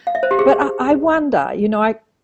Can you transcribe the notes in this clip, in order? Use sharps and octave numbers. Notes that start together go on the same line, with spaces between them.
F5
E5
C5
G4
G#4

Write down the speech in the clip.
But I, I wonder you know i